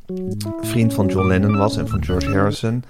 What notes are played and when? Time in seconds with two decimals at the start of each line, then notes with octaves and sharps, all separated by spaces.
0.09 F#3
0.28 G#2
0.45 E4
0.63 A2
0.82 C#4
1.00 F#3
1.18 A2 D6
1.36 C#4
1.49 D6
1.54 C#4 E6
1.73 A2
1.91 D2 E6
2.09 C#4 F#6
2.27 D3 E6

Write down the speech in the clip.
vriend van John Lennon was en van George Harrison.